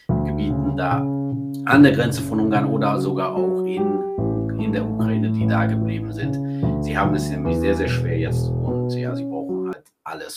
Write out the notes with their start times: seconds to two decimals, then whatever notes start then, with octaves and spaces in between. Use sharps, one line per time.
0.09 D2
0.50 C#3
0.91 C#3
1.32 C#3
1.73 F#1
2.13 C#3
2.54 C#3
2.95 F#3
3.36 F#3
3.77 G4
4.18 A1
4.59 A3
4.99 A2
5.41 A1
5.81 E3
6.22 C#3
6.63 D2
7.04 D2
7.45 E2
7.86 E1
8.27 E1
8.68 B2
9.08 C#4
9.49 F#3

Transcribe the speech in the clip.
Gebieten da an der Grenze von Ungarn oder sogar auch in, in der Ukraine, die da geblieben sind. Sie haben es nämlich sehr, sehr schwer jetzt und ja, sie brauchen halt alles.